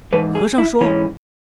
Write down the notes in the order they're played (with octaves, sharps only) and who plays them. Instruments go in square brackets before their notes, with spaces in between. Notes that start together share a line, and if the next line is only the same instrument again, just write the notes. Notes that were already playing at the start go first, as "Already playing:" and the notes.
[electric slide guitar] G#2 E3 B4
G#4
E4
G#2 E3 C#4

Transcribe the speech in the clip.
和尚说